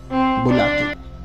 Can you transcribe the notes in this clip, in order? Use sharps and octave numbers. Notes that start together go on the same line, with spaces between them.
C4
D4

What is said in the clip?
बुलाते,